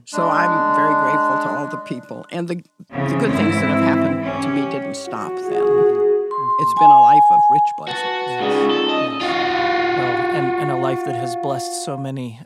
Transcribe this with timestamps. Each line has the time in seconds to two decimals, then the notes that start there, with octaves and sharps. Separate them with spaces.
0.13 G#3 D4
2.93 C#3 E3 C4
3.29 G#2 E3 C4 E4
4.23 C#4 G4
5.06 F#4
5.47 F#4 G#4
6.31 C6
6.77 G#5
7.88 F#4 B4 A5 A6
8.40 C#2 C#3 D#4 G#4 D5
8.52 F4
8.71 C#4 D#4 A4
8.90 D#5
9.21 F4 F#4